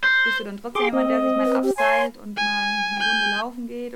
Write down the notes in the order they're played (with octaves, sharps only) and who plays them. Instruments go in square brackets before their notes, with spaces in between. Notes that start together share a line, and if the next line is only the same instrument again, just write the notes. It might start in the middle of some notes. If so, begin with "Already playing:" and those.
[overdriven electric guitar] C5
[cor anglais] G4 [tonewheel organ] G#4 C6 D6
[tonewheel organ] C4 [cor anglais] D#5
[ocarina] B4
G4
[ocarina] C#5 [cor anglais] G#5 [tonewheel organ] C6
[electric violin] G#5
G#5 G6